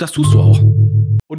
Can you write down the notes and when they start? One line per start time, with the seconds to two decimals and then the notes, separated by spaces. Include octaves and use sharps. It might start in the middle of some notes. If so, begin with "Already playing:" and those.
0.16 D3
0.24 G#2
0.32 A2